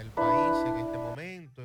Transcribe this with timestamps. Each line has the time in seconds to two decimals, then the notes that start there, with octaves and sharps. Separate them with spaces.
0.17 D4 E4 B4